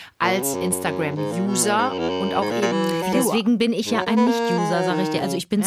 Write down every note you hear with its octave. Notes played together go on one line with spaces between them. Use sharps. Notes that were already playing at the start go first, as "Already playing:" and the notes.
A#2
B2
C#3
F#2
F#2
F#2
G#2
A#2
B2
A#2
G#2
F#2
E2
F#2
G#2
A#2
A#2
E3
F#3
E3
G#2
F#3
A#3
B3
A#3
G#3
F#3
D#3
C#3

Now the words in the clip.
Als Instagram-User und auch eben Viewer. Deswegen bin ich ja ein Nicht-User, sage ich dir. Also ich bin Ja.